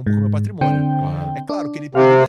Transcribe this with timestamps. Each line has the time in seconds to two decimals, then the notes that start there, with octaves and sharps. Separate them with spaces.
0.06 G#2
0.61 D3 C4 G5
1.49 D4
1.95 C3 F5